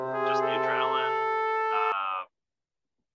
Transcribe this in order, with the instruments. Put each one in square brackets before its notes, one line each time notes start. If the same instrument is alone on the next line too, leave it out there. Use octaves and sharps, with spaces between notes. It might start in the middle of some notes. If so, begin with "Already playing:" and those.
Already playing: [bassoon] C3
[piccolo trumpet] G#4
A4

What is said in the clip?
just the adrenaline uh,